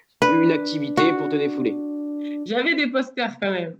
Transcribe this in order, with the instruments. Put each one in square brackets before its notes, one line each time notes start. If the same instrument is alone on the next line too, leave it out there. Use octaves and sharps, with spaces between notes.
[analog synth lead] D4 [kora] B4
[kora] F#4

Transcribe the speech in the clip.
une activité pour te défouler. J'avais des posters quand même.